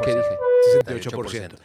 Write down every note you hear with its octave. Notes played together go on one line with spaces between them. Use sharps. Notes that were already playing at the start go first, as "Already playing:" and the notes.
Already playing: D5
B4